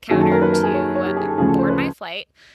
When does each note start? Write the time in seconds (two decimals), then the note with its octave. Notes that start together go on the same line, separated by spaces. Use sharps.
0.10 F#2 D#3 F#3 A#3 G#4
0.21 A4
0.32 A#4
0.42 B4
0.53 A#4
0.63 G#4
0.74 C#5
0.95 C#5
1.06 G4
1.16 G#4
1.27 A4
1.38 D2 C#3 F3 G#4
1.48 A4
1.59 C5
1.70 B4